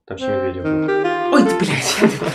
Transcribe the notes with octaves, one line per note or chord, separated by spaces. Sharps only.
C4
D#3
G4
F4
A4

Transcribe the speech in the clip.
Там ще Медведєв був. Ой, ти блядь.